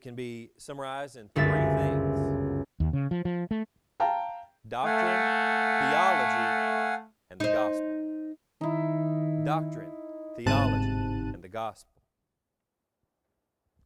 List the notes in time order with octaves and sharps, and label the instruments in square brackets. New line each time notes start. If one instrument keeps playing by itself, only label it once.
[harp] G1 C#2 F#2 E5 A6
[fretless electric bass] D#2
C#3
F3
F3
A3
[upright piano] F5 G5 A5 A#5
[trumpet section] A3 [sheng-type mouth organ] F5 F#5 G#5
[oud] D#4 C5
[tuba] D#3 [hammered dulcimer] D#4 E4
[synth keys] G1 G#2 C3 A5 F#6 D#7